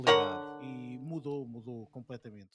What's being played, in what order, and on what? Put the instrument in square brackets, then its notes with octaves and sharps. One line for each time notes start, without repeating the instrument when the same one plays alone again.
[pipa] D3 A#4 C#5 F#5